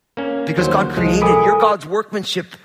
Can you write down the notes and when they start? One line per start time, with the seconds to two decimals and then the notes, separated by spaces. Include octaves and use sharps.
0.17 A#3 C#4
0.57 D#2 F#3 C5
0.97 C2 F3 G#3
1.22 A4 A#4 G#5 B5 D#6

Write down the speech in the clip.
Because God created, you're God's workmanship